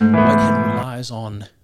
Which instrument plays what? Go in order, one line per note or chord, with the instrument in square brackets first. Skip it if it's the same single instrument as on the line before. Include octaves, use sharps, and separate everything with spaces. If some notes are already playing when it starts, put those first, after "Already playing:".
Already playing: [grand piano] G#2 [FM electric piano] A3
[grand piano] E3 B3